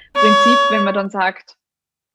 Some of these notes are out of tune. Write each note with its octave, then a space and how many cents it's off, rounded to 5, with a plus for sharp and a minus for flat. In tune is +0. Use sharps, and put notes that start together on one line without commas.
C#5 +25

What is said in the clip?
Prinzip, wenn man dann sagt,